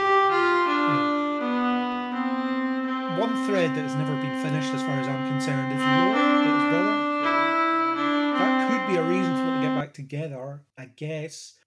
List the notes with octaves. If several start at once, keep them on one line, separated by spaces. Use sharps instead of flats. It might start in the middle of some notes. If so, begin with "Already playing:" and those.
Already playing: G4
F4
D4
B3
C4
C4
C4
D4
E4
D4
C4
C4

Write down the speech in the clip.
back. Oh, Yeah. but I don't want them to do that. One thread that has never been finished, as far as I'm concerned, is Lore, Data's brother. Okay, yeah. That could be a reason for them to get back together, I guess.